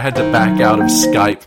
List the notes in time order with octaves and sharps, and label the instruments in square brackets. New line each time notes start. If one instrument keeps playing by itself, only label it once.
[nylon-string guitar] D#3 [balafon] C5
[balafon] F#3
C5
A#3
C5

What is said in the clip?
had to back out of Skype